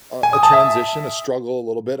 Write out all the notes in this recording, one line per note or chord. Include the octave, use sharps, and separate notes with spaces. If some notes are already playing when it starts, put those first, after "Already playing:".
G#5
D#6
A5
E5